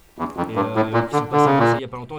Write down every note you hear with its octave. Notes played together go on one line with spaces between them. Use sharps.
E2
F2
G2
A2
A#2
D3
D3
C#3
A#2